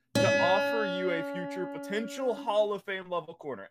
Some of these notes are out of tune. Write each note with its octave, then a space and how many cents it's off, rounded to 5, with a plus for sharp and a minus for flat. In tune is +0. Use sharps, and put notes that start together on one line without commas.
C#4 +30